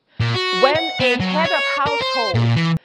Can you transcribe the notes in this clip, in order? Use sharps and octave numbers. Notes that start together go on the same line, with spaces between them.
A#2
F#4
F#5
B3
F#3
C#5
A#4
C5
A#2
E3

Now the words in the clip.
When a head of household